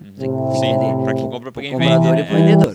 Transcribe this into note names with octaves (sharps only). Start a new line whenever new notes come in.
A2 C3
C3 E3
E3 G3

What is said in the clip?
Tem, tem Uhum. Sim, que vender para quem compra, para quem comprador vende, e para o né? É, vendedor.